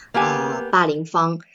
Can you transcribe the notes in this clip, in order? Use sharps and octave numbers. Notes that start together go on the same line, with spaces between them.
A#3 B3 G4 G#5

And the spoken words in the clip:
呃霸凌方